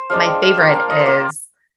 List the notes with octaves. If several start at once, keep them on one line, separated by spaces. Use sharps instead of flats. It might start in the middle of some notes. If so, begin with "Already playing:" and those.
Already playing: C5
F3 G#3 D4 F5
G5
F5
A#3 F4 G5
F5
D#5
C5
A#3 F4 D5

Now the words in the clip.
my favorite is